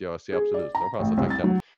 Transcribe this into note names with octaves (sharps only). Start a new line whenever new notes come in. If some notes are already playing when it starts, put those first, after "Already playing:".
G#4
D5
A#5
A1
C2
A6
F#3